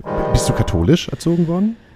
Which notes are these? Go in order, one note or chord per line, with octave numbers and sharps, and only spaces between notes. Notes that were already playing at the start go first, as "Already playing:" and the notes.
D#3 F3 G3 G#3